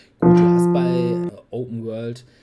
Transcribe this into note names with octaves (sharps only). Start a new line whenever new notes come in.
F3